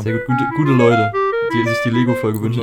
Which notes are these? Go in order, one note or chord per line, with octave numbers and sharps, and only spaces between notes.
B4
C#4
E4
F4
C#5
F5
G4
A#4
E4
D5
E4
C5